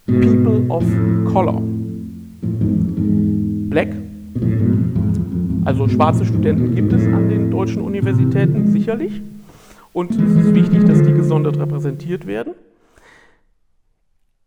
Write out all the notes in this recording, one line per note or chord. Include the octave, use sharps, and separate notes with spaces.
G#2 B2
F2 A2
F2 A2
E2 G#2
F2
E2 G#2
B2
F2 A2
G#2 B2
F2
E2 G#2
F2
F2
E2 G#2
A2 C3
G#2 B2
F2 A2
E2 G#2
B2
A2
G#2
F2 A2
A2 C3
C3 E3
D3 F3
E3 G#3
A3
E3 G#3
E3 G#3
F3 A3
E3 G#3
D3 F3